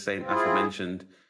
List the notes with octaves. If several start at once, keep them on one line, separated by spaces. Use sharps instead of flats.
C4 E4 F4 G#4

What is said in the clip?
same aforementioned